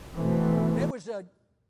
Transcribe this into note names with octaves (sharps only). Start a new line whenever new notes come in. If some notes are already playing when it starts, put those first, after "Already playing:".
B2 E3 A3 C4